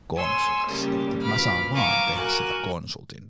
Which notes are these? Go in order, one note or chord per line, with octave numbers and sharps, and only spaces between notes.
C#5 G#5 C6 E6
C#3 G3 A3 A#3
D2 A#2 B4 B5 D6 F6
F5 G#5 A#5 C#6 D6 E6
F#4 A#4 G#5 F#6